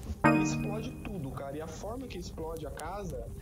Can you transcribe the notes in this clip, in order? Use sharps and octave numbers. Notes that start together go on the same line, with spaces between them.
D3 A#3 D#4 D#7